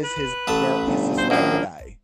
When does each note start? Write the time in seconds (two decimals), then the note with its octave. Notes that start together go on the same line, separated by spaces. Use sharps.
0.04 B4
0.47 A1 A3 A5
0.87 G1
1.18 C5
1.30 A#1 F#2 D#3 A#3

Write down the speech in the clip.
is his girl. Is his ride or die.